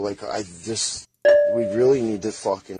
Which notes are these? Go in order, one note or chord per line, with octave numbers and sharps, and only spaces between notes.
D5 D#5